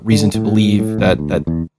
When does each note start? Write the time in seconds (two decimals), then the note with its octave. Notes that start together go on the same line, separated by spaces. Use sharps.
0.12 D3
0.34 A2
0.79 A2
0.98 A#1
1.19 D2
1.47 E2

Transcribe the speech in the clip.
reason to believe that that